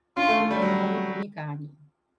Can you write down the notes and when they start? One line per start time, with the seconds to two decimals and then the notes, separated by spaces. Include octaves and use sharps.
0.17 C#4 F4
0.28 A3
0.39 A3
0.51 G3
0.62 F#3